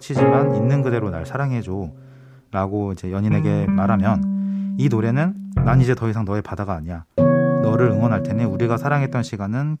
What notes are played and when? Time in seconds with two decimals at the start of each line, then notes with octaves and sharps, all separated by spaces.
0.15 C3 A#3 C4 C#4 G#4
3.31 D#3
3.68 G3
5.56 F1
7.18 C#3 E3 B3 C#5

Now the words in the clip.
치지만 있는 그대로 날 사랑해줘 라고 이제 연인에게 말하면 이 노래는 난 이제 더 이상 너의 바다가 아니야. 너를 응원할 테니 우리가 사랑했던 시간은